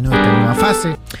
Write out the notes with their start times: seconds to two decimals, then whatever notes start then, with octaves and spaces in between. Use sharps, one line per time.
0.12 G3 B3 D4 G4 G#4 A#4
0.58 A4